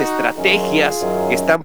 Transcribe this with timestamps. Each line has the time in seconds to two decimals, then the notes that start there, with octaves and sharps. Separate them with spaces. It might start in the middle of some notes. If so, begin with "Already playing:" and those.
Already playing: D#4 F#4
0.36 F#2 D#3 F#3 C#4 F4 G#4
1.00 F#2 D#3 F#3 C#4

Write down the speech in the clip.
estrategias que están